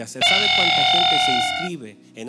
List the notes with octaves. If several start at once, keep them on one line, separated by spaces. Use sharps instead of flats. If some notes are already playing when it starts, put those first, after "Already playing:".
F5 F#5